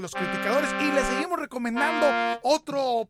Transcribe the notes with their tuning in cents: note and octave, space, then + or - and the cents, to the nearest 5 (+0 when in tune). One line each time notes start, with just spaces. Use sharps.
G3 +0 C4 +15
A#3 +0 F4 +0